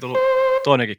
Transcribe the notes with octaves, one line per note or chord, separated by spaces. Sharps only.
C5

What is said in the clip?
tullut toinenkin